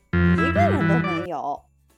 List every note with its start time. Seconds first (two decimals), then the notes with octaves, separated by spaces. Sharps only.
0.13 F2
0.38 E4
0.56 G2
0.81 E3
1.04 D5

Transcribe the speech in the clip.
一个人都没有，